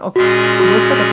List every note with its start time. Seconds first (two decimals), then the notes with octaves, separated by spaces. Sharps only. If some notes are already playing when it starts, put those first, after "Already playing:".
0.16 A#2 G#3 C#4 F#4 G#4
0.60 F#4